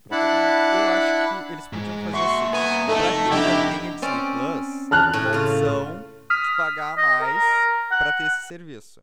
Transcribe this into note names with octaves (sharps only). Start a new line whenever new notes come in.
D4 E4 F#5 A5 B5
G#2 G#3
A#3 F#4 E5 C6 C#6
B3 G#5 A#5
F2 A3 D#4 A4 A5
D4 E4 G4 D#5 F#5
C4 C#4 D5
A5 F6 F#6
A2
C#3 F4
D#6 F6 B6
D#5
A#4
F#5